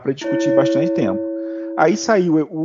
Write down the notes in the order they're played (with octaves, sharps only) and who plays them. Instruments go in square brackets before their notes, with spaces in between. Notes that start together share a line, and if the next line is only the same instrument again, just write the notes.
[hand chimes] E4 C#5